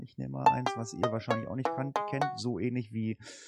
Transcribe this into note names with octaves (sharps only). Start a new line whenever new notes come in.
A5
G4
D#5
C#5
E3
G#3
F#4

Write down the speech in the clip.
Ich nehme mal eins, was ihr wahrscheinlich auch nicht kannt, kennt, so ähnlich wie